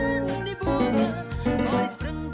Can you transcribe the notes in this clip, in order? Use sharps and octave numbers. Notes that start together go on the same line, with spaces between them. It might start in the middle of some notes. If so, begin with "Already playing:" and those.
Already playing: A3 C#4
C#4 E4
B3 D4
A3 C#4
B3 D4
B3 D4
G3 B3